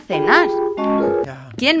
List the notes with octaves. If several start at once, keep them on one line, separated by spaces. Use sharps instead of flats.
F4 G4 G#4 G5 B5
G#3 C#4 F#4 D#5 A5 C#6
F4 G#4 A#4 B4 C#5 G#5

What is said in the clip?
cenar? ¿Quién